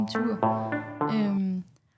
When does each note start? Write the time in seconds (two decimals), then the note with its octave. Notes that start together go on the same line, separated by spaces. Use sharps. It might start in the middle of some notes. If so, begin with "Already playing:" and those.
Already playing: A2
0.15 A3
0.43 A2
0.72 D4
1.01 D3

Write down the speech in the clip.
en tur. Øhm,